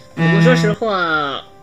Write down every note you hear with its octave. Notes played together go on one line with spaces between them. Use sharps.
E3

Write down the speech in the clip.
不过说实话，